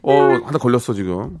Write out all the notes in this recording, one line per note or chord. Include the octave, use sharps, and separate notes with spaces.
G4
F#4
F4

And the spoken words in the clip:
어 하나 걸렸어 지금.